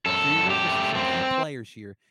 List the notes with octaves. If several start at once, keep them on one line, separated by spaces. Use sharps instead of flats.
F#2 A4
F#2
G4
A3
F#2 C4